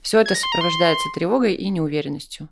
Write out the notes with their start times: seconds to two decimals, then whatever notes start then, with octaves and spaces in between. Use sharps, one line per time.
0.26 G#6
0.35 A#6
0.43 C6
0.52 A#5
0.61 C6